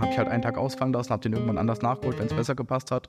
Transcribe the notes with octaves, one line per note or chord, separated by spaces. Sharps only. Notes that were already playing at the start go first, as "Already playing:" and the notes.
C4
G#3
D3
D#3
D3
D#3